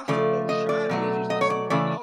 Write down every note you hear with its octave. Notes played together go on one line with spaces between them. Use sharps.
C#3 F3 A3 D5
D#5
D5
B2 F#3 A3
D#5
C#5
D5
C#3 E3 A3 D5